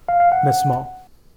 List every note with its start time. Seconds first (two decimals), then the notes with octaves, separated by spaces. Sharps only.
0.09 F5
0.20 F5
0.32 F#5